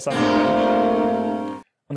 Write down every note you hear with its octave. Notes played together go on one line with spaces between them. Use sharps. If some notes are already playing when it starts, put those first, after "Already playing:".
G2 A#2 A3 A#3 C4 F4